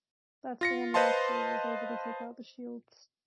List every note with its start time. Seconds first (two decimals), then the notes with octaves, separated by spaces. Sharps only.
0.61 F4 A#6 C#7
0.94 B4 C5 D#5 F5 A5 C6